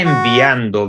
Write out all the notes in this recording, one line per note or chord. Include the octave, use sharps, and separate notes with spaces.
F#4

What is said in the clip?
enviando